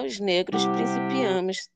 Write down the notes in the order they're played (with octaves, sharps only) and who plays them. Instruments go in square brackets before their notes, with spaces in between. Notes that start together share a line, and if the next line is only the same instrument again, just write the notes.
[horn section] C3 G4 [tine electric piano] G3 E4 F#5